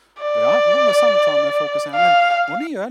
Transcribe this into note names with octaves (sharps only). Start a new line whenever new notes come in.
D5
F5